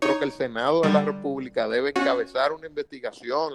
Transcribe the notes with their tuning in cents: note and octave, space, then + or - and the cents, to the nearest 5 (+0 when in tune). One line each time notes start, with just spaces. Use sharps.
D#4 +0 C#5 +0
D3 +10 G3 +0
C#4 -10 F#4 -20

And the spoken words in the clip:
creo que el Senado de la República debe encabezar una investigación,